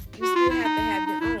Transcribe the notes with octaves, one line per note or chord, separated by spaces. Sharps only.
F#4
F4
E4
D#4
D#4
E4